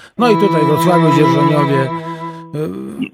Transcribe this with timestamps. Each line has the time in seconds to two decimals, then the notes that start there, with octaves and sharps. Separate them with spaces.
0.22 E3 E4